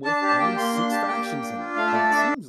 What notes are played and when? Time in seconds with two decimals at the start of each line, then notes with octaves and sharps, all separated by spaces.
0.05 D4 A5
0.16 A5
0.22 G4
0.28 A5
0.40 A#3 G5
0.57 A#3 C6
0.73 D4 C6
0.91 G4 A5
1.08 A#3 G5
1.24 A#3
1.42 D4
1.59 F4
1.76 A3 F5
1.87 E5
1.93 A4 D5
2.11 D4 D5
2.18 E5